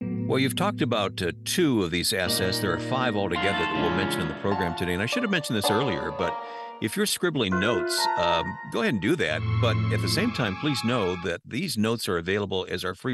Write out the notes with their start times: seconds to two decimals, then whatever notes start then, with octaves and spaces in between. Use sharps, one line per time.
0.01 A2 F#3 A3 B3
2.26 A#2 A#3 D#4 D5
3.36 F#2 D4 G#4 F5 C6
3.53 A3 A4 A5
3.75 C#3 E3 G#3 C#4 D4 F4 C#5
4.51 F4 F#4 A5
5.12 D5
5.64 B3 D4 G#4 C#5 D5
6.19 A#3 A#4
7.51 F4 B4 E5
7.98 A5 A#5
9.26 F2 A2 C6 C#6 E6
10.09 G#5 C#6 D6 E6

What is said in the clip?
Well, you've talked about uh, two of these assets. There are five altogether that we'll mention on the program today. And I should have mentioned this earlier, but if you're scribbling notes, um, go ahead and do that. But at the same time, please know that these notes are available as our free